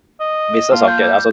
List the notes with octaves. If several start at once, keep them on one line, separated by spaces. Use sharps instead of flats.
D#5
A#3 F4 F5 A5
G6
G3